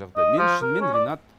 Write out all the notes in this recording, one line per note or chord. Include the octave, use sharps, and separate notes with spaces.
D#5
F3
A#4
C#4
D5